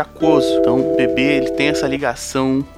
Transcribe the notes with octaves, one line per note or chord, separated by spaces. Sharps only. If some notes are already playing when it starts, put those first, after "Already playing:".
E4 G4 B4 E5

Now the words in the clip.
aquoso. Então, o bebê, ele tem essa ligação